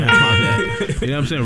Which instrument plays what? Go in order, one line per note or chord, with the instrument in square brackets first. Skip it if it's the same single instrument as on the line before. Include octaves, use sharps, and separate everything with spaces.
[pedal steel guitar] A#4